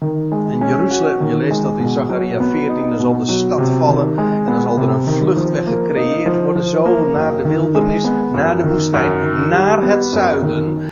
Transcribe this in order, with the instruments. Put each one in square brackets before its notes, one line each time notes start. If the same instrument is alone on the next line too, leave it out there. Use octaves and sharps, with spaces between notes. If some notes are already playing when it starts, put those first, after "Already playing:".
[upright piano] D#3
G#3
C#4
F#4
D#3
G#3
B2
F#3
B3
D#4
B2
F#3
C3
D#3
G#3
B3
C3
D#3
F3
A#3
D#4
F3
F3
A#3
F#2
D#3
G#3
B3
F#2
D#3
F#2
D#3
G3
B3
F#2
D#3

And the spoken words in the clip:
En Jeruzalem, je leest dat in Zacharia 14, dan zal de stad vallen en dan zal er een vluchtweg gecreëerd worden, zo naar de wildernis, naar de woestijn, naar het zuiden.